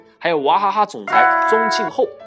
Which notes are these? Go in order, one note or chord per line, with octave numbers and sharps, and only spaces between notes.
E4 F#4 F5 F#5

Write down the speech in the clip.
还有娃哈哈总裁宗庆后，